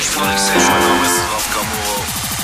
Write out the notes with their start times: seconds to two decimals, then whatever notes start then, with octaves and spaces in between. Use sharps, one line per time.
0.16 G2
0.53 F2 D7